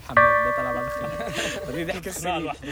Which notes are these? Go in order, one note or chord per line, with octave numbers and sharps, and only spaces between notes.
D5 C#6 D6 G6 A6 B6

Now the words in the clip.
الحمام ده طلع بعد الخناقة. فدي ضحك السنين.